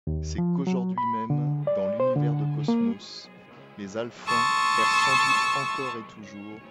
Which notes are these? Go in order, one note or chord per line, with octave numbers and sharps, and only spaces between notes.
D#2
F3
F#3
B5
D3
D5
C5
D3
A#3
A5 C6 C#6 D#6 E6